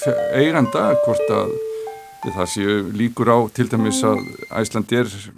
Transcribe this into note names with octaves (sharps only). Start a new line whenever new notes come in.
D5
F5
C#5
C6
D5
A4
G5
A5
C4
C7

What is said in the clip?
eiganda hvort að ég, það séu líkur á til dæmis að Æsland er,